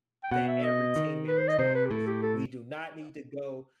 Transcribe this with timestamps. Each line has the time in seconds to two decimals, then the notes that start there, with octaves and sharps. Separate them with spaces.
0.24 G5
0.31 B2 F#5
0.48 E5
0.63 D#5
0.96 D#3
1.27 B4
1.38 C5
1.48 D#5
1.59 C3 C5
1.75 B4
1.86 G4
1.91 A2 A4
2.07 G4
2.23 A4